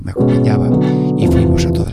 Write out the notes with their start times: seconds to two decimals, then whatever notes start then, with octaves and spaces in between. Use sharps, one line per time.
0.16 B2 G#3 C#4 F#4 B4
0.69 D3 F#3 B3
1.22 E2 C3 F3